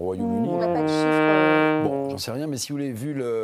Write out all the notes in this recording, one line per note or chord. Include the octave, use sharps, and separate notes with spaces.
A#3
F3
D#3
C#3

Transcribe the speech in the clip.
Royaume-Uni. On n'a pas de chiffres. Euh, bon, j'en sais rien, mais si vous voulez, vu